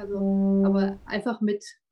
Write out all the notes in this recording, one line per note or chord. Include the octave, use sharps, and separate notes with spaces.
G3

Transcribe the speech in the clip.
Also, aber einfach mit